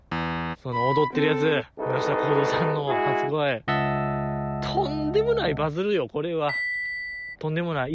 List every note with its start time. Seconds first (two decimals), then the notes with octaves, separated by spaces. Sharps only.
0.12 E2
0.72 B5
1.14 C4 A4
1.78 C2 G#2 D#4 A4 B4
2.88 G#3 E4 F#4 G#4
3.68 C#2 D#5 E5 F#5 A5 E6
6.49 B6